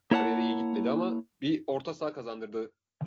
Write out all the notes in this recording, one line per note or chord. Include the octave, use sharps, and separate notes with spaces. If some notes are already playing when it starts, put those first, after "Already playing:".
A#3 E4 C#5 E5 F#5 A5